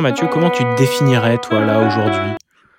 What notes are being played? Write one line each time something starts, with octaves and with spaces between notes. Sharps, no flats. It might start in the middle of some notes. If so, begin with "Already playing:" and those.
C#4
B3
E4
C#4
F#4
E4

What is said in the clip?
Mathieu, comment tu te définirais, toi, là, aujourd'hui?